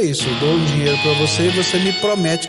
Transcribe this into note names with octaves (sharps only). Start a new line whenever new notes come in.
D#2 A#2
G#2 G#5
F#4 A4
F#5